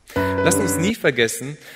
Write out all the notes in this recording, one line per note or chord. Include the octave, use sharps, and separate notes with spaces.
F#2 B4
B4
D3 G3 C#4
B4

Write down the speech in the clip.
Lass uns nie vergessen,